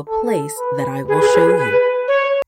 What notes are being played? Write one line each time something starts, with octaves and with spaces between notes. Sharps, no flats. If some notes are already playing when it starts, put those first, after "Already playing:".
A4
B4
G#4 B4
G#4
G#4
G#4
B4
C#5